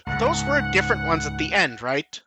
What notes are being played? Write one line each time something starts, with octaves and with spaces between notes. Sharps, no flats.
C#2 G#2 F#5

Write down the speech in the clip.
Those were different ones at the end, right?